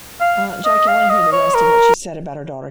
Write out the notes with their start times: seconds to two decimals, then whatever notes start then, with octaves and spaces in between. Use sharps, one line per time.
0.21 F5
0.65 D#5
0.88 F5
1.10 D#5
1.32 C#5
1.55 A#4